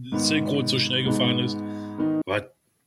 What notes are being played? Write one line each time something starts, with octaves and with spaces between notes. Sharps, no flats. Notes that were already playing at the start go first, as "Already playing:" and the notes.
G#2 D#3 B3
G#2 G#3 B3 D#4
D#3 B3 D#4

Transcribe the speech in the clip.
Silk Road so schnell gefahren ist. Aber